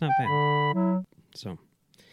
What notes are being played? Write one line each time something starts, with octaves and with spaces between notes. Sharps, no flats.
G5
D3 B5
F#3 E4